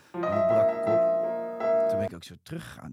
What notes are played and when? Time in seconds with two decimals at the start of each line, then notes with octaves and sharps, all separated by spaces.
0.14 F3
0.23 D#5
0.32 E5
0.50 A#3 E5
0.69 E5
0.87 F3 E5
1.23 A#3
1.60 A#3 E5